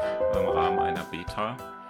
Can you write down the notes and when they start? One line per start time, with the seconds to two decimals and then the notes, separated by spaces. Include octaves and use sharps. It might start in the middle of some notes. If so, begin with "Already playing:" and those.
Already playing: D#5
0.20 C5
0.34 B4
0.48 G4
0.57 G5
0.63 F#5
0.78 G5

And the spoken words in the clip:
im Rahmen einer Beta.